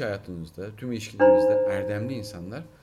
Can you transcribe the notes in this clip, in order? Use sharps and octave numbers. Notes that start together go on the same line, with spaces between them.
D4 D#4 C5 A#5 B5